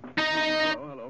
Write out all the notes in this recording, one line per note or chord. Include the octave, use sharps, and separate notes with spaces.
D#4 D#5